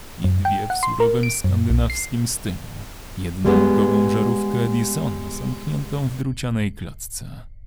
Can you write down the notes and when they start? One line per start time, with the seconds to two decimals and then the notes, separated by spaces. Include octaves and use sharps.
0.24 F#2
0.45 G5
0.70 F#5
0.83 C6
1.00 A#4
1.23 D7
1.44 F#2
1.70 B1
1.90 C7
3.45 G3 G#3 B3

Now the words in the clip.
i dwie w surowym skandynawskim stylu. Jedną gołą żarówkę Edisona zamkniętą w drucianej klatce.